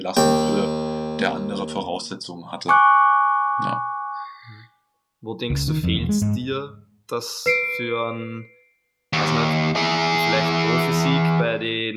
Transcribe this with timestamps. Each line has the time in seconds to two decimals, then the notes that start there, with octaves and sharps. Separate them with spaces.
0.17 D#2 G5
2.68 G#5 C#6 D6 F#6
5.50 C#2
5.68 D#3
5.83 F2
5.95 E1
6.09 G#3
6.22 G#2
7.46 B4 C7 D7
9.13 D#2
9.76 E3 G#4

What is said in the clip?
lassen würde, der andere Voraussetzungen hatte. Ja. Wo denkst du, fehlt's dir, dass für ein, weiß nicht, vielleicht Profisieg bei den